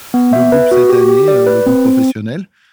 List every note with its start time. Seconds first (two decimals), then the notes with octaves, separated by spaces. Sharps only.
0.14 B3
0.33 E5
0.52 B4
0.71 F#4
0.89 G4
1.09 G4
1.28 D5
1.46 B4
1.66 C4
1.85 C4